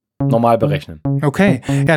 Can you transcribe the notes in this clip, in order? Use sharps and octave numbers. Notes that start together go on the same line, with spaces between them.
C#3
D3
C#3
C3
C#3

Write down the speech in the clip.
normal berechnen. Okay, ja,